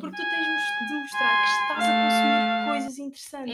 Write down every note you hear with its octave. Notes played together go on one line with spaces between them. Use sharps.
G#5
G#5 C6
A3 F5